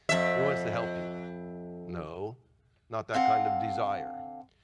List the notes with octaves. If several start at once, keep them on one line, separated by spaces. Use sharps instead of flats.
F2 E5
D3 C4 F5 F#5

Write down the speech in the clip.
It wants to help you. No, not that kind of desire.